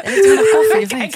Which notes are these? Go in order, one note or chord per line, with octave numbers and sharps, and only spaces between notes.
G4
A4